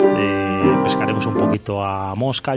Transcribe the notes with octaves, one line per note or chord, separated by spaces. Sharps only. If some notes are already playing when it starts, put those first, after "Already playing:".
Already playing: G3 D4 F4 G4
C3 D#3 G3 C4
F3 A3 D4 F4